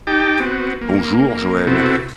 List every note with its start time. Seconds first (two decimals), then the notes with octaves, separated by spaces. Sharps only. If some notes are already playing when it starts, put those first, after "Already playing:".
0.07 D#4 G4 G5 A5 D6
0.40 B3 C4 F#4
0.81 A#3
1.67 C3 B3 C4 E4 F#4 A4